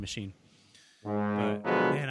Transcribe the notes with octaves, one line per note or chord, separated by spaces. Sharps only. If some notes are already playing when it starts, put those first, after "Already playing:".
G#2
B2 D3 F3 F#3 G#3 B3